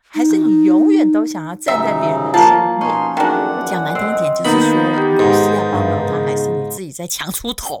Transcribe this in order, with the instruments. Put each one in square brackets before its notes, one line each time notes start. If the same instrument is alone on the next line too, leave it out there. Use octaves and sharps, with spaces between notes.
[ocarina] D#4
[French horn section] G#2 G3 [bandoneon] C#3 F#3 D#4 [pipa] E5
[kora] F3 A#3 [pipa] A5
[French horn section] B2 A#3 [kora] C#4 [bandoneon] D#4 C6
[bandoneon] F#2 F#5 [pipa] D#3 D4 [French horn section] A3 F#4 G#4
[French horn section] E2 D5
[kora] C4 [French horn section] D#5
[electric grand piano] D#3 B3 D#4 [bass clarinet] A#3 [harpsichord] B5
[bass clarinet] G4
[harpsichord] G#2
[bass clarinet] G2
C#3